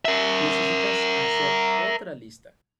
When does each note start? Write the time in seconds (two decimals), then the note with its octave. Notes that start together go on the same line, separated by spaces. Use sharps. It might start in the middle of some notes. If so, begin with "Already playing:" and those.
0.05 A#4 E5